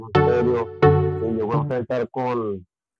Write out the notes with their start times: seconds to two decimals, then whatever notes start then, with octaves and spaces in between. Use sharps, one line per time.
0.15 F#2 D3 F#4 A4
0.82 F#2 D3 F#4 A4
1.53 D3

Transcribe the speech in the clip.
Misterio, se llegó a enfrentar con,